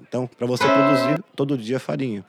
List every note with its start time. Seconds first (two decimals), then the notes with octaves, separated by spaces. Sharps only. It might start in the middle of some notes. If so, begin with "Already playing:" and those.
0.61 C#4 A4 B4 C5 E5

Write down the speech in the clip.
Então, para você produzir todo dia farinha.